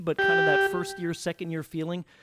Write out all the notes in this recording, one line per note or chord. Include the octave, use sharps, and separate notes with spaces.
G4